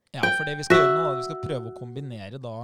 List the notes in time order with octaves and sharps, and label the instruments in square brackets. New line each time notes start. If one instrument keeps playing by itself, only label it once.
[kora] G5
F#4 E5